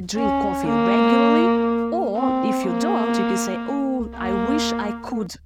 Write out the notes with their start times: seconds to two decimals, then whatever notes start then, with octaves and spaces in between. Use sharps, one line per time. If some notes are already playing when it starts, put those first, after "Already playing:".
0.17 C#4
0.66 A#3
2.17 C4
2.67 A#3
4.16 A#3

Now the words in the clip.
drink coffee regularly, or if you don't, you can say, Oh, I wish I could